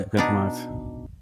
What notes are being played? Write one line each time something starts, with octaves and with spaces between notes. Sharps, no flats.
B2 D4 D#4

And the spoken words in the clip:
gemaakt.